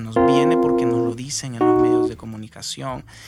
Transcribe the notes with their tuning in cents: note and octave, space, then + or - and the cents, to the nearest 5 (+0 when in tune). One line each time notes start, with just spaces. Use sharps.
C4 +0 F4 -10 A#4 +0
D#4 +0 F#4 +0